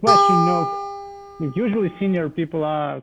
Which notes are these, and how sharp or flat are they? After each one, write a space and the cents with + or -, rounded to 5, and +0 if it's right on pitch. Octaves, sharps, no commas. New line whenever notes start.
G4 +35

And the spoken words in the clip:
question. No, usually senior people are